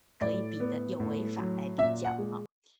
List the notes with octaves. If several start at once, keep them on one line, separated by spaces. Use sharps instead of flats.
A2 D5
B3
A2
F#3
A#2 E5
F#5
G#3